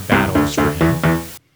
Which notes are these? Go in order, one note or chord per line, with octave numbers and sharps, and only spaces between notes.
C2 C3
D2 D3
D2 D3
E2 E3
E2 E3